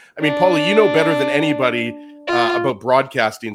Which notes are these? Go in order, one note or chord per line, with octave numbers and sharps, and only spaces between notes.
D4
F4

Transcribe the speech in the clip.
I mean, Paulie, you know better than anybody uh, about broadcasting.